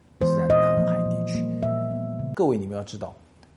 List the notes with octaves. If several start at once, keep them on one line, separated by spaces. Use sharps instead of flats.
E3 G#3 B3 C5
A#2 D#5
F3 A#3
A#2
G3 A#3
A#2 E5
G3 B3
C#3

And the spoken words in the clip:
是在南海地区。各位，你们要知道，